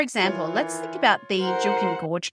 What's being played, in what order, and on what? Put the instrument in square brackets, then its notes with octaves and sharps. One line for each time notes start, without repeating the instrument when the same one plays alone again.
[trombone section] D#3 E3 [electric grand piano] F4 C#5
[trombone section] A1 A#4 [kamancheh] C5 F#5